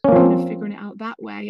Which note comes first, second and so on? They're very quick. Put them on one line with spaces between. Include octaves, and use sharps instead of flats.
C#4 A#3 F3 C4